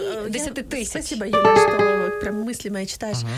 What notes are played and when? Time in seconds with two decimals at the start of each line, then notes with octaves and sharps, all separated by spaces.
1.33 D5
1.45 A4
1.56 G#4
1.68 G#4
1.79 G#4